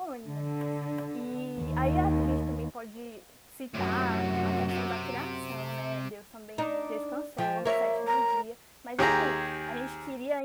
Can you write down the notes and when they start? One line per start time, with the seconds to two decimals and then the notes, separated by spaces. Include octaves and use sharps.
0.27 D3
1.57 D#2
3.74 F#2 A2 C3 F#4
4.69 C3
6.58 D4 D#4
7.38 F3 G5
7.65 A#3 C#5 E5
8.07 A#5
8.99 D#2 G4 G#4 A#5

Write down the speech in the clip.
ânimo. E aí a gente também pode citar a questão da criação, né? Deus também descansou no sétimo dia. Mas enfim, a gente queria